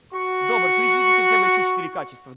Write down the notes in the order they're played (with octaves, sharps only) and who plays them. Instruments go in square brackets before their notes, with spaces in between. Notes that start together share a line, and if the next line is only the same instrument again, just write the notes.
[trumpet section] F#4 C#6